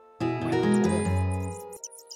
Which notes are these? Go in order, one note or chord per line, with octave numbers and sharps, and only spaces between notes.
B2 E4 G#4
B2
F#4 A#4
G#3
F#2 G#4 B4
F#2